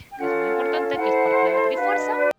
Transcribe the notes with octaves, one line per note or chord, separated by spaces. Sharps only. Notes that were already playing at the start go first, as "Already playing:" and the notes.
G5
C#4 F4 A4 F#5
E4 A4 C5 F#5
D4 F#4 B4 F5
D#5
D5